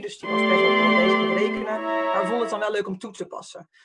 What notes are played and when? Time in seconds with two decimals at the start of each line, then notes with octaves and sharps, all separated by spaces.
0.25 A3 B3 G4 D5 C6
1.71 E4 C#5 A#5